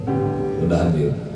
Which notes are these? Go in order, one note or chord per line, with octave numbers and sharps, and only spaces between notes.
D2 D3 G3 B3 G4
D3 G3 B3